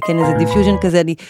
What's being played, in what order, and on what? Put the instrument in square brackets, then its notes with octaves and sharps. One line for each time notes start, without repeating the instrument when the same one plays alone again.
[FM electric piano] D#5 C6
[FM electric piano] B2 F5 A#5 [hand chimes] B4 G#5
[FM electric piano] A2
D#2 B5
[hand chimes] C5 D5